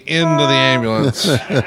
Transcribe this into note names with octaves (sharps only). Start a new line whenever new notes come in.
E4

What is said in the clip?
into the ambulance.